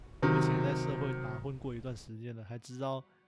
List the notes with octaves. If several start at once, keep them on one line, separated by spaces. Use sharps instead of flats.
C3 D#3 F#3